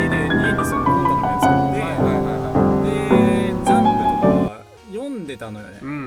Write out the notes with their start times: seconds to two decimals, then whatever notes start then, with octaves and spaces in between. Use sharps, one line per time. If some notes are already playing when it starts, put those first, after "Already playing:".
Already playing: E2 C3 E3 G#3 A6
0.12 A6
0.30 E2 C3 E3 G#3 G#6
0.44 G6
0.58 D6
0.72 C#6
0.86 F2 C#3 F3 B5
1.05 B5
1.23 F#5
1.42 F2 C#3 F3 F#5
1.98 F2 D3 G3
2.55 F2 D3 G3
3.10 A2 F#3 B3
3.67 A2 F#3 B3 G5
3.85 G#5
4.04 G#5
4.22 F#2 D3 F#3 A3 C4 D5